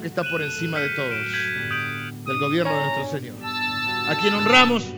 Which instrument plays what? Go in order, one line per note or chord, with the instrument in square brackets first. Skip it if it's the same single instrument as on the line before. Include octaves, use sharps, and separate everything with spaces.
[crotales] F#6 D#7 E7 F#7
F6 G6 B6 C#7 D#7
F6 D7 E7
G6 G#6 B6 D#7 F#7
D#6 G6 D7 F#7
[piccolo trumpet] D#6
[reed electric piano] C#5 G#5 [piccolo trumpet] A#5
[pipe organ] A5 E6